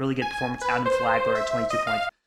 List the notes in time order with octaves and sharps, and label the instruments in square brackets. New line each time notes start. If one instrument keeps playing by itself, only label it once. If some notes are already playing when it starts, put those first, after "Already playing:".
[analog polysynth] G#5
B4
C5
E5
D#5
F5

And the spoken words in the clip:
Really good performance. Adam Flagler at 22 points.